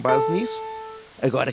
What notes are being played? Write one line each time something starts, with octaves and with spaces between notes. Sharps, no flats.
A4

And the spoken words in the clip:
base nisso, agora